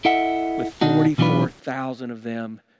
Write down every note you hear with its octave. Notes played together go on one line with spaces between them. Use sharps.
E4 A4 D#5 E5 F#5
B2 D#3 D4 D#4 F#4
B2 E3 F#3 D4 F4 B4